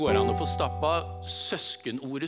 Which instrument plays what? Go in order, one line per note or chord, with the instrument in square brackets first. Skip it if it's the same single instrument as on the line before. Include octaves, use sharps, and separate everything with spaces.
[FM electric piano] F2 [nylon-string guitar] B3 G4 D5